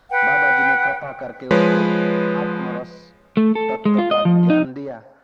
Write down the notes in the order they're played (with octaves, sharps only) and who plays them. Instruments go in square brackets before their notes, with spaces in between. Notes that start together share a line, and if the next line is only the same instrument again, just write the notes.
[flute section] B4 F#5 G5
[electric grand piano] F3 G#3 B4 C#5
[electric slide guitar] A3
A4
G#3
F4
D#5
F3
D#4